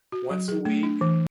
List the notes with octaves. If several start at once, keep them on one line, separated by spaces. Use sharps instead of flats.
F#4
F#3
G#4
A3
D4
E3